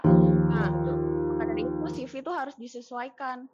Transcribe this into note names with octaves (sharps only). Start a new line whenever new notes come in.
D#2 F3